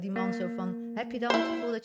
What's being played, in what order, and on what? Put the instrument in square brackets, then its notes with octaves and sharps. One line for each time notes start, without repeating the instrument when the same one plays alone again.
[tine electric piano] A#3
[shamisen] E4 C5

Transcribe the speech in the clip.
die man zo van, heb je dan het gevoel dat